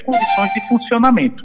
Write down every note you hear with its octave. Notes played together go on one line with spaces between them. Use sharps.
F5
A5
G5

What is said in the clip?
condições de funcionamento.